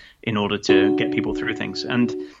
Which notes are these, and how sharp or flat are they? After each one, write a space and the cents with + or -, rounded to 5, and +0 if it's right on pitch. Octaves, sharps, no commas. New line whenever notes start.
D4 +25 F#4 +0